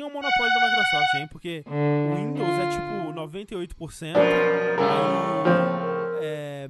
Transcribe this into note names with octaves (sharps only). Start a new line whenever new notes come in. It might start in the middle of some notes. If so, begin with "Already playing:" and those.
F#5
D3
F4
F#2 B2 F3 D4 A#4
A2 C#3 G3 A3 A#4
F3 A#3 C4
A#4